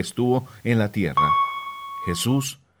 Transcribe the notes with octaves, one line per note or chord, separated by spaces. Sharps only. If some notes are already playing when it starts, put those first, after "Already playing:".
C#6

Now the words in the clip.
estuvo en la tierra. Jesús,